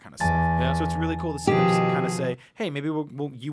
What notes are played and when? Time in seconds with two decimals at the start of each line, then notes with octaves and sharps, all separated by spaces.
0.20 E2 G#5 A5 A6
1.47 B2 D#3 F3 G4 G#4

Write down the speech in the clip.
kind of stuff. Yeah. So it's really cool to see them kind of say, "Hey, maybe we'll, we'll, you